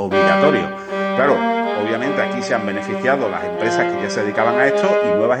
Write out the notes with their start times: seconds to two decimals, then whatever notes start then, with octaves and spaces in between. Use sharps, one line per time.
0.12 G3
0.89 G3
1.27 A#3
1.66 G#3
2.03 G3
2.41 G3
3.18 G#3
3.56 F3
3.95 G3
4.33 G#3
4.72 G#3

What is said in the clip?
obligatorio. Claro, obviamente aquí se han beneficiado las empresas que ya se dedicaban a esto y nuevas